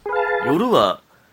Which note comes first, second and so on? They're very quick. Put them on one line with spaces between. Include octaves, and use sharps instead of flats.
G#4 B4 F5 A5